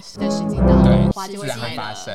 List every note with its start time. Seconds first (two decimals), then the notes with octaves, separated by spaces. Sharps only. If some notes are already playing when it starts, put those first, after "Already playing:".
0.16 E3 G#3 C#4
0.53 B1 F2 C3 E3 F3 G3